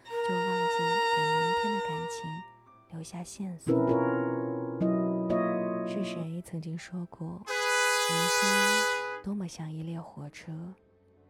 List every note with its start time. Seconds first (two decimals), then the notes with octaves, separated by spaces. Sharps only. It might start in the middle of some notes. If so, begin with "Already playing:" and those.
0.11 A#4 A#5
3.66 B2 C4 C#4 E4 A#4 B4
3.87 F4 A#4 C#5
4.81 F#3 E4 D#5
5.30 A#3 F4 C#5 D#5 E5
7.49 G#4 B4